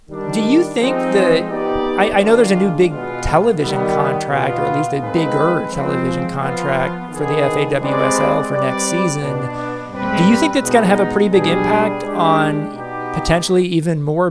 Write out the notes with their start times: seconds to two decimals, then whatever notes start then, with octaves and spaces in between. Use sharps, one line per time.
0.09 D#3 G3 D4
0.79 F3 G#3 C4 D#4
1.49 B3 D#4 G4 D5
2.19 D#3 G#3 D4 F4
2.89 B2 G#3 B3 F4
3.60 D#3 G3 B3
4.30 B2 B3 F4
5.00 D#3 G#3 C4 D#4 B4
5.70 F3 G#3 C4
6.40 F3 B3 F4
7.10 D#3 B3 D4 G#4
7.80 G#3 C4 G4 B4 D5
8.51 G3 C4 G4 B4 D5
9.21 B2 B3 D4
9.91 G3 C4 G4 B4
10.61 B2 G#3 B3 D#4
11.31 B2 G3 D4 G#4
12.02 G#3 D4 G4
12.72 B2 B3 D#4 G4